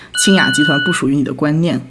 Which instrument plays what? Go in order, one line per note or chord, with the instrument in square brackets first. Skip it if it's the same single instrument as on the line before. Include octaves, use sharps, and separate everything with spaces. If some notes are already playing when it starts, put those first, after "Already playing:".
[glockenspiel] F#6 F#7
F#6 F#7
F#6 F#7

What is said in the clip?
清雅集团不属于你的观念。